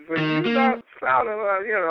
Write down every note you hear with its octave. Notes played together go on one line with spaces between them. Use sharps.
D#3
A#3